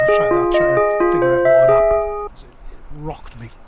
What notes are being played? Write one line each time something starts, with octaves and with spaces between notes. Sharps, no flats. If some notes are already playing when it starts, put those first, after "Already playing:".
Already playing: D#5
G#4
F4
D#5
G#4
F4
C5
E5
G#4
G#4